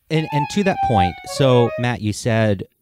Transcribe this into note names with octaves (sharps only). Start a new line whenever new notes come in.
G#5
A5
G#5
G5
G5
F#5
C#5
D5
C#5
D#5